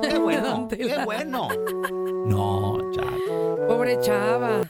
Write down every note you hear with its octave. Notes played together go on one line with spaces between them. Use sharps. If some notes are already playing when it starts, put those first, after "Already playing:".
Already playing: A3
E4
F#3
A4
F#4
F#4
E3 A4
D3 B4
B2
A4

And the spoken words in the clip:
¡Qué bueno! Don ¡Qué bueno! No, chal. Pobre chava.